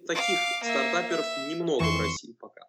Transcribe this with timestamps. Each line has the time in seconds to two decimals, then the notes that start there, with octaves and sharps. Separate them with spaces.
0.14 F5 D6
0.64 A#3 E5
1.09 E5
1.79 F2 E3 C6 C#6 E7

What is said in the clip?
Таких стартаперов немного в России пока.